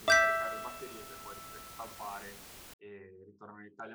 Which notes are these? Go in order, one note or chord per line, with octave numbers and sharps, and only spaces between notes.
E5 D6 E6 G6 B6